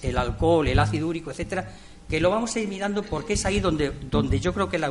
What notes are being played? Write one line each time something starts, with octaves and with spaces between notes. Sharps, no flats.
G#2
G#2
A2
G#2
G2
G#2
G#2
G#2
A#2
A2
A2
G#2
G2
A2
A#2
C3
A#2
A2
G2
F2